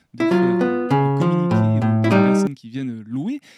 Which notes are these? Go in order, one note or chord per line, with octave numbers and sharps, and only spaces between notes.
E4
F#3 F4
B3
C#3
F3
A2
A2
E4
G3 D#4